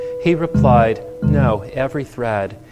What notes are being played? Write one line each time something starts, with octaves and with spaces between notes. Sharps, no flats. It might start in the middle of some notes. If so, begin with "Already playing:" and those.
Already playing: B4
E2 C3 D#3 G#3
E2 C3 D#3 G#3